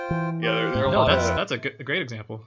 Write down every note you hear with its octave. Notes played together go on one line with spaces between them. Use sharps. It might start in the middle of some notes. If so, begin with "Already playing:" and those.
Already playing: F4 C5 G5
E3
G4 C5 F5
A2
G2
A2
F2 F4 B4 E5 G5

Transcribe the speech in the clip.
Yeah, there, there are a No, lot that's of that's a, good, a great example.